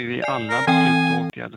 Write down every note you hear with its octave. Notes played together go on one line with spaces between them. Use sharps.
D5 G#5 C7
A#4
E3 C4 G5 G#5